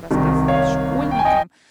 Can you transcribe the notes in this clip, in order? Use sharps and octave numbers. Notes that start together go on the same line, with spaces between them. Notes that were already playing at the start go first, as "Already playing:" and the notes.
C2 C3 D#3 G3
C#5 F5
G5
G#5
D#5 G5